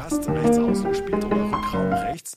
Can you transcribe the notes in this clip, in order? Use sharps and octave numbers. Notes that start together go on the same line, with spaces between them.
D4
D#2
A#3
G3
G4
G#3
G#3
C6
F#1
F5